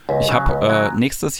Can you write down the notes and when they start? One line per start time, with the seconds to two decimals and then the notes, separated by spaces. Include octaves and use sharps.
0.09 C#2
0.29 C#3 F#3
0.49 C#2
0.69 C#3 F#3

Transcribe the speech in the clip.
Ich habe äh, nächstes